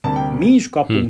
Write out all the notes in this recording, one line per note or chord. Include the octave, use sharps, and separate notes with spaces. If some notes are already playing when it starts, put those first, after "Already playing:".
D2 C3 G3 A#3 A5
G5